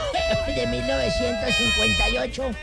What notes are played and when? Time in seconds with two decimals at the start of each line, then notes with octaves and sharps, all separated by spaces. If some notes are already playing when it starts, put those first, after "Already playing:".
0.14 E5
0.48 E5
0.81 E5
1.47 D#5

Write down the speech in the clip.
de 1958,